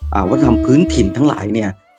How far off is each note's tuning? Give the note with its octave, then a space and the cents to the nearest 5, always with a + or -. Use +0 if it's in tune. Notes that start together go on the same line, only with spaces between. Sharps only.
E4 -45